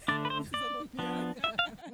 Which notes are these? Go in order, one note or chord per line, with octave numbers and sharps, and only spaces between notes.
D3 A3 D4 D5
B4
C5
D5
F3 B3 D4
E5
F5